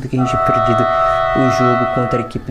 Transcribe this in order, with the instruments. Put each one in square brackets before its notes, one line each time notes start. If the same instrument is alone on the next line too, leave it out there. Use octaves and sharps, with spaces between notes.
[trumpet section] F#4 D#5 E5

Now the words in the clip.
do que a gente tinha perdido o jogo contra a equipe